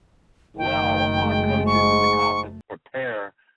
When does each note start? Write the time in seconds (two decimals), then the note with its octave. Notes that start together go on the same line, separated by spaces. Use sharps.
0.58 F#1 D#3 A3 G5
1.23 G#3
1.66 G#2 C#6